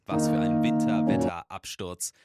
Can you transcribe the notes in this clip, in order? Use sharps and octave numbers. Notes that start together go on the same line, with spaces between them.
D#3 A#3 D#4
A#2 F#3 C#4